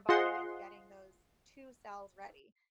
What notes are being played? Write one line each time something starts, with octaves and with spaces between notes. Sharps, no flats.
F4 G#4 C5 D#5 F#5 C6